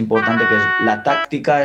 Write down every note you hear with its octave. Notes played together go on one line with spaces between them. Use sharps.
G4
F#4
E4
F#4
E4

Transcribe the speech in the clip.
importante que es, la táctica